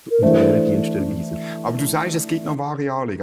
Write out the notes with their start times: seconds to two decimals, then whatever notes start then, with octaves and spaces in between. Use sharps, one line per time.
0.11 A#4
0.22 E3 A3 D4 C5